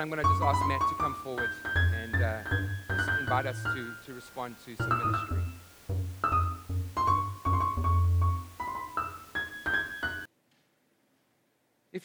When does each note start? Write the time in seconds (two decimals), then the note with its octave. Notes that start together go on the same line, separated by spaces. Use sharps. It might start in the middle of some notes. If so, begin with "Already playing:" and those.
0.24 F#2 C#6
0.42 B5
0.53 B5
0.61 C6
0.81 C#6
1.00 D6
1.38 G6
1.65 G6
1.75 F2 G#6
2.13 F#2 A6
2.46 G6
2.51 G2 G#6
2.89 G2 G6
2.99 F#6
3.08 G6
3.27 A2 F#6
3.65 F6
4.80 A#2 F6
4.91 E6
5.02 A2 D#6
5.14 E6
5.31 F2
5.89 G2
5.93 F#2
6.24 E6
6.32 F2 D#6
6.69 F#2
6.97 C6
7.07 G2 C#6
7.45 F#2 C#6
7.53 C6
7.60 C#6
7.77 E2
7.83 F2 C#6
8.21 C#6
8.60 B5
8.68 C6
8.75 B5
8.97 E6
9.35 G#6
9.66 G6
9.74 G#6
10.03 F#6